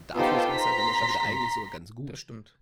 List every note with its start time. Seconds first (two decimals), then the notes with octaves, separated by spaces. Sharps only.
0.16 B3 D#4 F4 G4 A4 C5
0.52 A#5 C6 B6